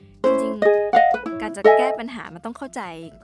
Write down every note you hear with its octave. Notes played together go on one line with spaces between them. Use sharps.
C#4 E4 C5
G#4 D#5
D#5 F5 F#5
B4
E4
A4 D#5 E5 G#5